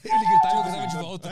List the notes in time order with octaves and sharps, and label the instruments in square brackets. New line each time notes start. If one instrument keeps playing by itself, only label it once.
[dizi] A5
A5
F#5
F5